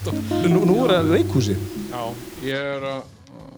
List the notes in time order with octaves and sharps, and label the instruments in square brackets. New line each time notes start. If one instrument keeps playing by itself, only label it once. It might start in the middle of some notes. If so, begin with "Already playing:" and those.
Already playing: [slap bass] G2
[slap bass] A3 [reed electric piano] C#4 D#4
[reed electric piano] D#4 F4
[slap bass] E3
[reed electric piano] E4 F#4
[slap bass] C4
G2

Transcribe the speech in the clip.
Nú, nú er það leikhúsið. Já, ég er að